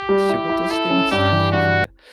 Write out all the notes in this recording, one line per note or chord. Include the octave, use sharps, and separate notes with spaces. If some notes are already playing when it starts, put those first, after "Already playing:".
Already playing: G4
G3
E4
E4
E4 A4
C#4
G2 G4
E3
G2 F#4